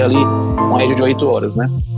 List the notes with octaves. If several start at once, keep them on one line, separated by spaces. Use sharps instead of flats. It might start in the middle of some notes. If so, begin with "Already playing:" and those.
Already playing: C3 E3 A3
C3 E3 A3 A#5 D6
C3 E3 A3 A5 C6